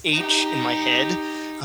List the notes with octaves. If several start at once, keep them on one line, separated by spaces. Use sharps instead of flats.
D#4 G4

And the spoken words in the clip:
H in my head. I